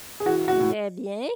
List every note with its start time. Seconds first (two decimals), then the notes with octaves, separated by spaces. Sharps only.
0.20 G#4
0.26 E3 F#4
0.48 F#4
0.60 A2